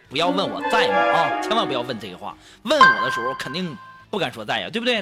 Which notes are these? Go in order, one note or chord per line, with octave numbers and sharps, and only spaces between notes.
C#4 D4
B4 C5 A5
E4 D5 F5 G#5
D#4 F#4
C6 G6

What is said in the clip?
不要问我在吗啊，千万不要问这个话。问我的时候肯定不敢说在呀，对不对？